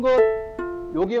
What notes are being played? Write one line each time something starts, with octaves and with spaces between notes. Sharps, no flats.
A4 E5
F4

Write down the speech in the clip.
것, 요게